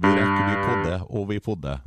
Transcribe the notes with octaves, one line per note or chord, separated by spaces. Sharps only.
G2